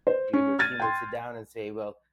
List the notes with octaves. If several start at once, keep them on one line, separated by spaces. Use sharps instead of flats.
C5
C#4
F6 G#6 A6 D#7
G5 C6